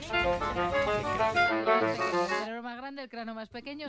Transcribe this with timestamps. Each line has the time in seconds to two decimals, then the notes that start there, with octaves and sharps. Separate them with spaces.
0.09 A3 F4
0.24 F3
0.40 G#3 D4 F4 A4
0.55 F3
0.71 G#3 C#4 G#4 C#5
0.86 G#3
1.03 D4 F#4
1.18 A3
1.34 F4 B4 F5
1.49 A2
1.65 F#3 A3
1.80 A2
1.96 F3 A3 C#4 F#4
2.12 F3
2.28 G#3 C#4 F#4